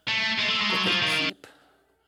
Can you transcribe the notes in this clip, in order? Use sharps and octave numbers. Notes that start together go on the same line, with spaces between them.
A3
G#3
A3
G#3
F#3
F3
D#3